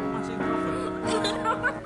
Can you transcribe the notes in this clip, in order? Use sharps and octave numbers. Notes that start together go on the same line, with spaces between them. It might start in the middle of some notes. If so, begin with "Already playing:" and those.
Already playing: C#2 C#3 F#3 C#4 G#4
F#2 F#3 D#4
A#2 G#3 D#4 A#4